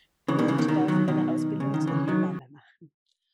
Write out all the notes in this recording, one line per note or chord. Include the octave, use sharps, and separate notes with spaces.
C#3 E3
B2 D#3
C#3 E3
B2 D#3
B2 D#3
D#3 F#3
B2 D#3
C#3
D#3
C#3 E3
D#3 F#3